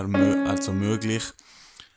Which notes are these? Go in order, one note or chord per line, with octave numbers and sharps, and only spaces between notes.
C#4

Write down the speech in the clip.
also möglich,